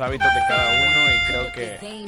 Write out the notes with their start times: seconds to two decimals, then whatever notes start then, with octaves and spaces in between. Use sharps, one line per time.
0.20 G5
0.51 F5